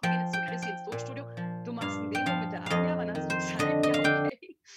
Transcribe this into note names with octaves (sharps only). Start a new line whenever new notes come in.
F3 G5
G5
F3
G5
A#2
F3
G2 F5
G5
F3 F5
F2 D#5 F5
D#3
C5
D3 D#5
D#5
F5
D3 G5